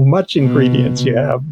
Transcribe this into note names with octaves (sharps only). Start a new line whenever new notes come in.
B2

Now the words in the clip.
much ingredients you have,